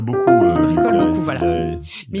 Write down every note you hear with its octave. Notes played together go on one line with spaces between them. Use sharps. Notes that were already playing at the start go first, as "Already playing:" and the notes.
G4
F4
F4
D#4
F4
F4
D#4
F4